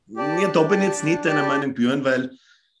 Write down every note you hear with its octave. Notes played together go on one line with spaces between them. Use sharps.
G4 D5 A5
D4
G4 D5 A5
D4
G4 D5 A5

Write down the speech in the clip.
Ja, da bin ich jetzt nicht deiner Meinung, Björn, weil